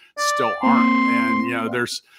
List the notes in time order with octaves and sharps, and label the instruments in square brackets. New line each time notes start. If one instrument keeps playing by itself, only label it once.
[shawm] D5
[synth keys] A#3 C4 [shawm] C6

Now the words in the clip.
still aren't. And you know, there's